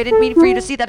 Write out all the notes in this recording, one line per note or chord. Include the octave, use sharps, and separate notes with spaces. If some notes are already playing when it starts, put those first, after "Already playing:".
A4
E4
F#4